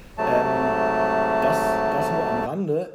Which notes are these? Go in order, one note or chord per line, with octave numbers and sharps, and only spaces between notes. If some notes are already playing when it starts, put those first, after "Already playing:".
G#2 C3 F#3 A3 A5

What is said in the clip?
Ähm, das, das nur am Rande.